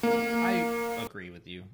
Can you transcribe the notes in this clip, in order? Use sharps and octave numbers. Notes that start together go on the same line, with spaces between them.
A#3